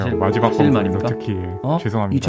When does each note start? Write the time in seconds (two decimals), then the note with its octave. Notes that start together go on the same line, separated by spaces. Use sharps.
0.12 A3 E4 G#4
0.31 F#4 A4
0.50 E4 G#4